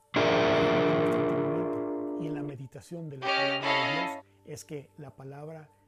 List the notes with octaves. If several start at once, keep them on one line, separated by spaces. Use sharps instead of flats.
D4 F4 G#4 A#4 D5 E5
C#4 G4 D#5 F6
C#4 E4 A4 D#5 F5 B5